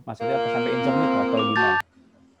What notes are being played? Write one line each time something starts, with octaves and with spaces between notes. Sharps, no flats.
A#2 A#3
C4
D6 F7
F#4 A5 G6 A6